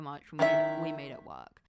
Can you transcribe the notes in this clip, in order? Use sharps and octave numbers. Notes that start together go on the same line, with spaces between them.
D#3 E4 F4 E5